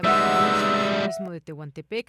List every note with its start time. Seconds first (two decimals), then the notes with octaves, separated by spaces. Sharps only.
0.04 G3 G#3 D#4 B4 E5 F#5 E6